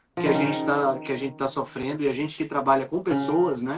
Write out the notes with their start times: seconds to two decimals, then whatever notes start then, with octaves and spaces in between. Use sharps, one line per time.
0.17 F3
0.26 D#3
0.35 C#3
0.44 D#3
3.11 C#3